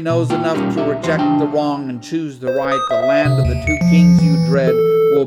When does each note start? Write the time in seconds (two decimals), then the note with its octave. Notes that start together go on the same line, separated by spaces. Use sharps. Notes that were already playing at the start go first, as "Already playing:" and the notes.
0.10 B2
0.30 A#3 F4 G5
0.54 G3 C#4 D#4 G4 A#4
0.77 B1 G4 E5
1.03 E2 E3 F#4 C5
1.18 C#2 D4 G5
2.47 C5
2.72 D#6
2.91 E5
3.03 E5
3.25 C3
3.45 D#2
3.67 C#7
3.81 F3
4.19 E3
4.67 A4